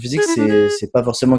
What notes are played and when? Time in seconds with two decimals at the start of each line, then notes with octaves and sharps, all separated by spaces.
0.17 G#4
0.27 E4
0.38 D4
0.48 G#4